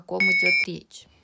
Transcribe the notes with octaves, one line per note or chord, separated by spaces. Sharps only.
C#7
D7